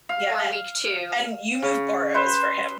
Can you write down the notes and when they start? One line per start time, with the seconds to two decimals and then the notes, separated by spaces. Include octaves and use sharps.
0.09 F5
1.62 C#3
2.14 B4 C5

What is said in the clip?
yeah. or week two. And you moved boroughs for him.